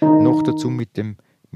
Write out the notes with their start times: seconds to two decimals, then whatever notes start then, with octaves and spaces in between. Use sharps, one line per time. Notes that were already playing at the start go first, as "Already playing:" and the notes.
0.02 D#3 D#4